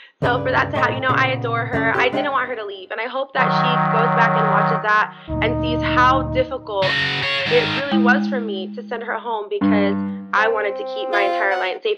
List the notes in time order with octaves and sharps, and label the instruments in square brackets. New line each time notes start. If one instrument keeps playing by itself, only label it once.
[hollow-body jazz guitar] D2 G2 C#3 G#4 B4 D5
B1 A2 D#5 G5 G#5 A#5
A#2 C#3 B3 G#4
F#2 C#3 A3 C#4 D5
G4 A4 D5 F5
G#3 D4 G#4 C5 E5 G5
[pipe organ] D#3 F#3
[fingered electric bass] D2 A#2 [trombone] D#4
[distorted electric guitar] C#3 F#4
G#4 C#5
G#2 D#3
[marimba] G#3 E4
[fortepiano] G2
[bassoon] C4
[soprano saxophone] F4
F#5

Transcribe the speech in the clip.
So for that to happen, you know, I adore her. I didn't want her to leave, and I hope that she goes back and watches that and sees how difficult it really was for me to send her home because I wanted to keep my entire alliance safe.